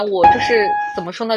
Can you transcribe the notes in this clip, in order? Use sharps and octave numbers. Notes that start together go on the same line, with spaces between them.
G#5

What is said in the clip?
我就是怎么说呢？